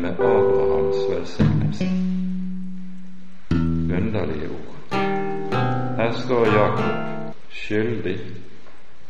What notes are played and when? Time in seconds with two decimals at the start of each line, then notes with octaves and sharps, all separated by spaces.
0.19 G4 B4
1.40 D#1 G#2 D3
1.81 F#3
3.51 E2
4.91 D#3 G3 D4
5.52 B2 C4
6.45 B2 A#3
6.77 D#3 A3 F4